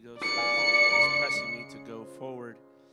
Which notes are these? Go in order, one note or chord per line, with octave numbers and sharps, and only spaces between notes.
D5 C#7